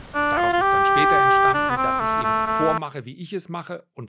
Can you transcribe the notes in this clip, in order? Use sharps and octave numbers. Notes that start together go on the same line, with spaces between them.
D4
F4
F4
G4
D4
B3
C4
A3
A3
A3